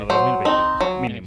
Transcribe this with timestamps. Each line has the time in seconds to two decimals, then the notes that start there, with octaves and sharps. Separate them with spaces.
0.10 F#3 C5
0.45 C4 D#4
0.81 F#3